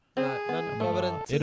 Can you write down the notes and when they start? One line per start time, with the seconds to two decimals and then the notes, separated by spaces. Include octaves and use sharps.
0.17 C4 G#4
0.49 B3
0.80 A3 A4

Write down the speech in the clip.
Nej, men Jag menar, över en tid...